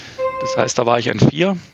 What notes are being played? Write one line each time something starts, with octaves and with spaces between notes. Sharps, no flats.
C5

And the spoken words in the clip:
Das heißt, da war ich ein Vier.